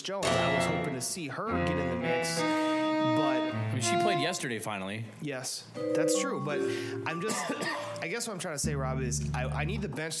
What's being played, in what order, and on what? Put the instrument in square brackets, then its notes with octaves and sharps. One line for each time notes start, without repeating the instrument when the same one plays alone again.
[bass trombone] F2 [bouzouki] B2 E3 A#3 [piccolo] E5
[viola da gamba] F2
E3
D#4
A2
F4
[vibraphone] D#4 B4 C5 D5
G3 C#6
C#4 F4 G4
D6
D5
[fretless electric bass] D2 A3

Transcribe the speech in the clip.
Jones, I was hoping to see her get in the mix. But I mean, she played yesterday finally. yes, that's true. But I'm just, I guess what I'm trying to say, Rob, is I, I need the bench